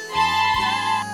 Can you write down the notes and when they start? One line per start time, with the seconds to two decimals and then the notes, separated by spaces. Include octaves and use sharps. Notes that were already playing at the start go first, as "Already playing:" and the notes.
0.12 A5 B5 C6